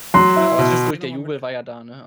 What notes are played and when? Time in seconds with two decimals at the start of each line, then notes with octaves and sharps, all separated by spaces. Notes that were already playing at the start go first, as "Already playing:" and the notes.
0.14 F#3 C6
0.36 E4
0.59 B2